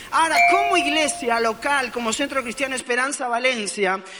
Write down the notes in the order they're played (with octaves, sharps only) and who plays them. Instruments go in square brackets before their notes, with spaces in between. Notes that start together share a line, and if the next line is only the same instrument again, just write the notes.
[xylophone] F5 C#7 D7